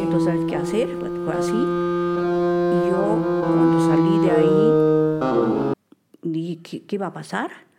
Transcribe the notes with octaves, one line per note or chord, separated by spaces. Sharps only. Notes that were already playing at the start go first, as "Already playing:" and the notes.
Already playing: E3
F3
F3
F3
F3
E3
F3
E3
D#3
C3
A#2
A2
C#3